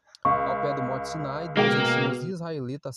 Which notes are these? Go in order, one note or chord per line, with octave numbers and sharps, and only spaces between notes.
C#2 C#6
B2 G#3 A#3 G5 D7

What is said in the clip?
Ao pé do Monte Sinai, Deus ensina os israelitas